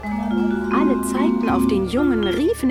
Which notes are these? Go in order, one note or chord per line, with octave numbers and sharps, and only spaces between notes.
G#3
A#3
F4
F#4
C4
A#3
C4
F4
F4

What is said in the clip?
Alle zeigten auf den Jungen, riefen